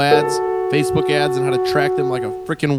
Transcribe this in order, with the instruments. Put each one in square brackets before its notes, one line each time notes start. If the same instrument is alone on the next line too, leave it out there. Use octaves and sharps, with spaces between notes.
[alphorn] F#4 [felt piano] A4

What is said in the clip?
ads, Facebook ads, and how to track them like a freaking